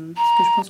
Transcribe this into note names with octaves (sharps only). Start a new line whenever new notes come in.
A#5